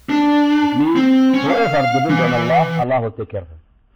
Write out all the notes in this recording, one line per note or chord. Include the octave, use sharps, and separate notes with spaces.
D4
C4
C#4
F5
E3